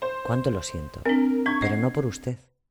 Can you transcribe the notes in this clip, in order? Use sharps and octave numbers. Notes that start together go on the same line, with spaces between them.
C5
C4 D4 A#4
D4 C#6 G#6
D#5 F#5 C7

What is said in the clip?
cuánto lo siento, pero no por usted,